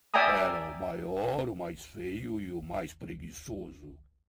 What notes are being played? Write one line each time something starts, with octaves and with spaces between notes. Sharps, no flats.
D5 E5 G5 G#5 A#5 D#6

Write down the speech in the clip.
Era o maior, o mais feio e o mais preguiçoso.